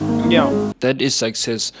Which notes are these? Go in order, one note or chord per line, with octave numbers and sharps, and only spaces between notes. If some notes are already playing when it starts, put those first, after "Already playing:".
Already playing: G#1 G#2 D#3
A#3
A#3
C#4
G#3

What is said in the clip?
yeah. That is success.